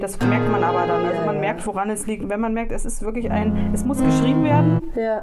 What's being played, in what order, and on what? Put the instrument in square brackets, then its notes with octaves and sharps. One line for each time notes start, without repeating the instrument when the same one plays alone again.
[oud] A#2 D#3 F3 [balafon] B3 [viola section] G#4
[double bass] F2 G#3
D#3 C4
A#2 E3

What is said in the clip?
Das merkt man aber dann. Also Ja, man ja. merkt, woran es liegt. Wenn man merkt, es ist wirklich ein, es muss geschrien werden Ja.